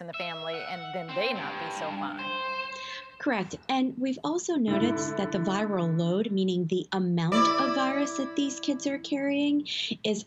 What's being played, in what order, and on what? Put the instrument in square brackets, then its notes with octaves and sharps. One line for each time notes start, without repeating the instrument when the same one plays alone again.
[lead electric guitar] E5
F#5
C4
G2
C5
[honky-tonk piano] D3 E4
[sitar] E4 D5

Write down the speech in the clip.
in the family, and then they not be so fine. Correct. And we've also noticed that the viral load, meaning the amount of virus that these kids are carrying, is